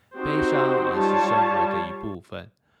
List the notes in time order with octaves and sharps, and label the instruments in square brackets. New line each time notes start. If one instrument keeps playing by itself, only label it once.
[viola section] C4 D#4 F#4 G4 C5
G3 F4 C#5 A5